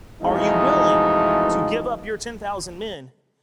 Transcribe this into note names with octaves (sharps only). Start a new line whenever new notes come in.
F2 B2 E3 G#3 A3 D#4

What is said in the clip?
Are you willing to give up your 10,000 men